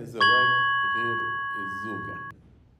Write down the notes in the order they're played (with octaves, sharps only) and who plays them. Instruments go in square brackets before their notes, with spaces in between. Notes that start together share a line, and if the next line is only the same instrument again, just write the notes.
[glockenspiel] C#6 G#6 F#7